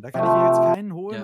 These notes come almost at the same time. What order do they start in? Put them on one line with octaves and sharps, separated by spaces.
C3 A3 F3